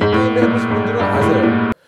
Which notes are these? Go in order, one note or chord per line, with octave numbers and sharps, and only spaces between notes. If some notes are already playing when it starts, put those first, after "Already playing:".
G#2
A2
A#2
G#2
G2
G#2
A2
A#2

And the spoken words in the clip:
이 게임을 해보신 분들은 아세요.